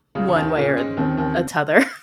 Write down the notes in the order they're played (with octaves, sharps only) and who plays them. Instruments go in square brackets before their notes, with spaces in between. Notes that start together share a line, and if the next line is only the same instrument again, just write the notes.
[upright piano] C#2 C#3 [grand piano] G#4
[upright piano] C#3
D#2 D#3
[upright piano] A#2 A#3 [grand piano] C#4
[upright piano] G#2 G#3
[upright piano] D#2 D#3 [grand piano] C4
[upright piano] D#2 D#3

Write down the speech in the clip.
one way or a t'other?